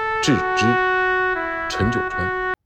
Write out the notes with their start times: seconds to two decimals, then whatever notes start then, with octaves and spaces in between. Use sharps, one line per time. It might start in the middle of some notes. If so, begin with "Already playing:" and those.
Already playing: A4
0.25 F#4
1.36 E4
1.72 F#4
2.09 F#4